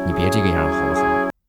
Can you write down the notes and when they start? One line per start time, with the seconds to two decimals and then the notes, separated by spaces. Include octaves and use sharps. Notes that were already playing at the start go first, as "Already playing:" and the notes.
Already playing: F#3 C#4 E4
0.09 G#4
0.94 G#4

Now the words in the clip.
你别这个样好不好？